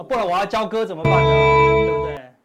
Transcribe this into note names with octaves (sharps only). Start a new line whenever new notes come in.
C#2 E4 A4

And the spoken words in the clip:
啊，不然我要交割怎么办呢？对不对？